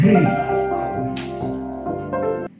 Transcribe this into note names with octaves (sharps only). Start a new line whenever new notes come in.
C2 C3 D5
F5
G5
F5
C2 C3 G4
F4
C2 C3
C2 C3
G1 G2 D3 F4
C5
A4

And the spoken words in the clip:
grace has covered it.